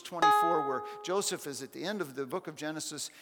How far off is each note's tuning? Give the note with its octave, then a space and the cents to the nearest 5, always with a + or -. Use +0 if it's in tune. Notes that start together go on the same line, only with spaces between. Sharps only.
G#4 +10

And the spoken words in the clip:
24, where Joseph is at the end of the book of Genesis.